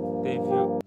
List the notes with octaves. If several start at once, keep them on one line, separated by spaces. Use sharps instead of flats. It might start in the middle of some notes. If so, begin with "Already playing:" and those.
Already playing: G2 F3 A#3
G4